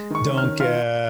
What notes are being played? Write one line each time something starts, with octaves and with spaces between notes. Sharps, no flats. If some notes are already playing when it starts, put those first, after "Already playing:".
Already playing: G#3
D#3 C#6
C#4
F6
D#3
F4 F6